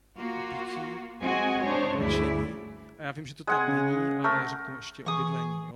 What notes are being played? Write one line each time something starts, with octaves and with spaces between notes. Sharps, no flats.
A#3 F4 F#4
G#3 C4 F#4 D#5 G#5
D4 C5 C#5
D2 G2 C#3 E4 D5
G#3 F#5 G#5
C#3
A3 A#4
E3 G#4 C#6 D#6